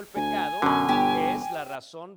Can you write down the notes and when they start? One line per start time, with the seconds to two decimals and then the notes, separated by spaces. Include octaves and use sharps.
0.15 D2 G#5
0.62 F#2 B2 D3
0.89 G1 G4